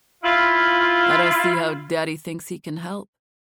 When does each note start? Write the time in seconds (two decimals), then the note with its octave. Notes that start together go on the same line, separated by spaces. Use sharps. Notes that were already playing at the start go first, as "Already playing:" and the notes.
0.23 E4 F4